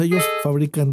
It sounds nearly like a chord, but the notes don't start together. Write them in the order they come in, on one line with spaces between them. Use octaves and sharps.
G#4 D#5 A4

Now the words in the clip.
ellos fabrican